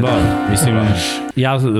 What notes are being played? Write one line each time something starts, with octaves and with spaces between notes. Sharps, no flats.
C4 D4 F4 A#4 F#5